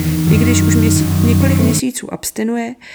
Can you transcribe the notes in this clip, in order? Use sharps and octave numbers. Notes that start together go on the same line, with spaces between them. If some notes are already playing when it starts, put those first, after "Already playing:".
Already playing: E2 D#3
F#2 D#3
F#2 D#3
C#4
C4
A3